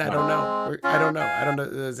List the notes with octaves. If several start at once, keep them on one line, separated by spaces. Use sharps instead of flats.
G#3 C4
C#4 F4
F5 G#5